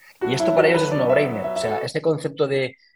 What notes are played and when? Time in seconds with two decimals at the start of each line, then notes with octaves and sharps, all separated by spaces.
0.21 A2 F#3 D4 F#4
0.40 E4
0.57 F#4
0.74 B4
0.91 B2 F#3 B3 D5
1.09 E5
1.44 E5
1.56 E5
1.62 E3 B3 F#4 A4 F#5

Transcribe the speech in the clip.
Y esto para ellos es un no-brainer. O sea, este concepto de